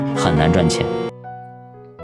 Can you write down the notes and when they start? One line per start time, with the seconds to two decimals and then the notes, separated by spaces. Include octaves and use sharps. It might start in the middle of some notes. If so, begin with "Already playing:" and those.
Already playing: C#3
0.09 A#3
0.15 G#3 B3
0.25 F#4
0.36 F#3 A#3
0.58 F3
0.90 F#4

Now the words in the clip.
很难赚钱。